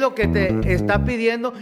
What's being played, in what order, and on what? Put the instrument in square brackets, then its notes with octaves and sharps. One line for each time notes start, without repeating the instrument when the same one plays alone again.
[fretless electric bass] E2
A2
G#1
G#2
C#2